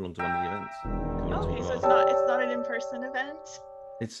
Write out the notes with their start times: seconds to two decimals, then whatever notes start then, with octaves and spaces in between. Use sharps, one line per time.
0.19 E5 G5 A#5
0.85 E1 E2 D#3
1.83 G4 C#5 D5 G5 A5 E6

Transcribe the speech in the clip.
along to one of the events. Come along okay, so our... it's not it's not an in person event. It's